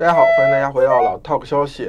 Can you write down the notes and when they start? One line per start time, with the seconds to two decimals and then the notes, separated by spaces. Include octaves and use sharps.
0.11 E5
0.77 C5
0.89 D#5
0.99 F#5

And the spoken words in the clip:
大家好，欢迎大家回到老 Talk 消息。